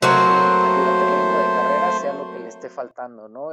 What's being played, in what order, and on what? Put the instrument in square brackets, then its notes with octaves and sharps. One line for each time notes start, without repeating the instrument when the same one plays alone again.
[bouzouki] F#3 A#3 C4 [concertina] A3 C5